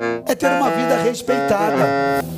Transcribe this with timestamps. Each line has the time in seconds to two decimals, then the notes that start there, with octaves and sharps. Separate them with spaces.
0.01 A#2
0.43 F3
0.64 E3
1.29 C#3
1.60 E3
1.68 C#3
1.74 C3
1.82 C#3